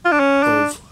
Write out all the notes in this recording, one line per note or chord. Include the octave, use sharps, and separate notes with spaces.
F4
D4
C#4
D4